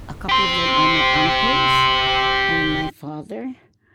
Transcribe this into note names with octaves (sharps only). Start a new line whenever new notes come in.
G4 C5